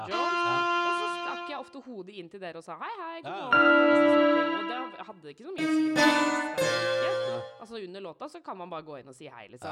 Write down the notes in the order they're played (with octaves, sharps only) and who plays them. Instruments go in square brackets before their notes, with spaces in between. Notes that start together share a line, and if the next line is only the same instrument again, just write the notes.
[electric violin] F4
[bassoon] D4 [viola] E4 [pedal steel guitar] F6
[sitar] D#4
B3 D4 D#4
A#2 C5